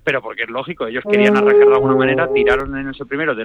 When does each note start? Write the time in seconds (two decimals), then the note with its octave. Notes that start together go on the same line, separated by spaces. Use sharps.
1.06 G#3
1.40 G#4
1.80 C3
2.30 G#4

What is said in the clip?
pero porque es lógico, ellos querían arrancar de alguna manera, tiraron en ese primero de